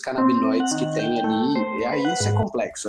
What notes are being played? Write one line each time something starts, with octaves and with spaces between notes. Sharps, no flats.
C4
F#5
D#3
G5
A3
C5
B4
F#5
G#2